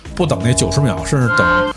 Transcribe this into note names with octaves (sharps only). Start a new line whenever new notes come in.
F#2
D4 C5 F6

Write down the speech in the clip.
不等那九十秒，甚至等